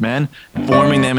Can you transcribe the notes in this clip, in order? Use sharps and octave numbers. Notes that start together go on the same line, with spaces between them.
G#1 B3 D4
F2 G#3 C4 D5 C#6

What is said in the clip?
men, forming them